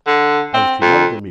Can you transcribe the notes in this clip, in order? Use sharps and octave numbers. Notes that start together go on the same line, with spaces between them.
D3
C4
F2